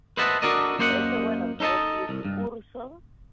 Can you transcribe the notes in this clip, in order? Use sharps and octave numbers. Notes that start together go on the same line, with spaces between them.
B4 C5 D#5 E5 F#5 A5
D4 F#4 A4 A#4 D5 D#5
F#2 A#3 C5 D#5 F#5
D#4 A4 C5 D#5 A5
C2
G2